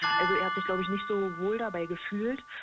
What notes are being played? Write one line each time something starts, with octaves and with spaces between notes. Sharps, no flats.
A5 D6 F#6 A6 C7 F#7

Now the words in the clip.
Also er hat sich, glaube ich, nicht so wohl dabei gefühlt